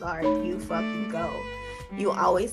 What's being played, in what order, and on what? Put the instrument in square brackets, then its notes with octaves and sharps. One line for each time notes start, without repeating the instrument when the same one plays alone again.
[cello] A3 [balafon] D#4 C#5 B5
[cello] A3 D5
B4
G3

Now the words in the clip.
are, you fucking go. You always